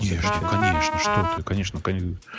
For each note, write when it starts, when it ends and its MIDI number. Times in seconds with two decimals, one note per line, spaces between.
0.24 0.36 56
0.43 0.58 64
0.61 0.72 66
0.73 0.90 63
0.91 1.01 63
1.04 1.21 56
1.23 1.35 64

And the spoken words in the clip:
Конечно, конечно, что ты, конечно, конечно.